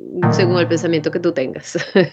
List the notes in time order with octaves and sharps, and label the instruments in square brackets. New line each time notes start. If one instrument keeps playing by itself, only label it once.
[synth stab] A#2 D3 D#3 F#3 A3 A#3